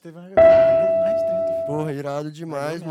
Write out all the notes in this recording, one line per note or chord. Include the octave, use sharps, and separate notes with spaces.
E5